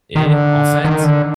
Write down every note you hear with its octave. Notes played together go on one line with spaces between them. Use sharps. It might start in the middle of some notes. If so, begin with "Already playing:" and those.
D#3
D3
D#3
D3